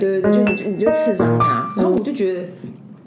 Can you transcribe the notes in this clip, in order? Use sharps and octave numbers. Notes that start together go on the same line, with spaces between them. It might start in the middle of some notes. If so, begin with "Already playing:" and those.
G#3
E7
D#4
A#2
D6
F#3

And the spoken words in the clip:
对对对，就你你就刺伤它。然后我就觉得，